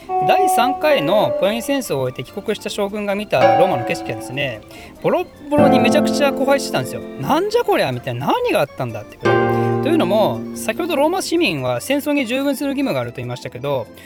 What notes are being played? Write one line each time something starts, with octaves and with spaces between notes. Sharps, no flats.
F#4
C#4
D4
E4 C#5 F#5 G5
F3 A3 C4 E4 F#5 G5
A#2 G4 C5